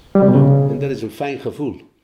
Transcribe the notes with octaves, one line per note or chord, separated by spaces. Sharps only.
G3
C3
B2
C#3